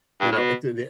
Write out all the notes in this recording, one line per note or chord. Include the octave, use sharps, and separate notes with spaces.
G2
A2
B2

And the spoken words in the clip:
you know it, the,